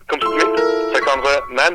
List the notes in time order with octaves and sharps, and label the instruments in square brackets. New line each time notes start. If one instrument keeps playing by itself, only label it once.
[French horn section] E4 F4 A4 [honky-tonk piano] C6 E6
[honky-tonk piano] A#4
C#6 B6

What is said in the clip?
kommst du mit? Sagt der andere, nein,